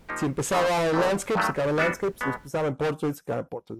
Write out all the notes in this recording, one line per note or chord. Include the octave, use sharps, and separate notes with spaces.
F3 A#3 D#4 G4
D#2 C#3 E3
C2 C3 E3 A3
G2 D#3 F#3 A3
G3 B3 D4 F#4
B2 G#3 B3